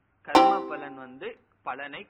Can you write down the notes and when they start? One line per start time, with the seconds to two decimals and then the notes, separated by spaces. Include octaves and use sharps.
0.35 C4 E4 G4